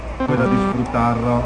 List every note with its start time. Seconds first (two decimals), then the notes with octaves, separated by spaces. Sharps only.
0.20 C4
0.28 D3
0.37 A#2
0.45 G3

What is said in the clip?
pueda disfrutar